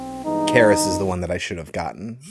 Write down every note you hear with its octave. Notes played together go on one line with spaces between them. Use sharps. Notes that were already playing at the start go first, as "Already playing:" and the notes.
Already playing: B1 C4
G2 E3 G#3 B3 D#4
G#1 G2 D#3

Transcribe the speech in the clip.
Karras is the one that I should have gotten.